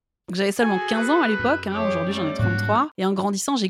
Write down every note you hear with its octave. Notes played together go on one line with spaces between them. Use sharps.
F#4 G#4 A4 G#5
B4
F#2
F2 G4 G#4 C#5
G3 A3 C#4 D5
G#2 G3 A#3 C4 D4 F#4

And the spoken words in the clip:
J'avais seulement 15 ans à l'époque, hein, aujourd'hui j'en ai 33, et en grandissant, j'ai